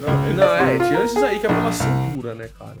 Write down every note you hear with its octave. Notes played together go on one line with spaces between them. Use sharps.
C#2
D5
C3
F4
A#4
G#4
A#1
C2